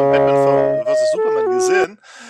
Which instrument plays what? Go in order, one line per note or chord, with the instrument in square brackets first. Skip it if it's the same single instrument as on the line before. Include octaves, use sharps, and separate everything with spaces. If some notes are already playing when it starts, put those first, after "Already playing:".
Already playing: [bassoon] C#3
[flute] D#5
D#5
D#5
A4
F#4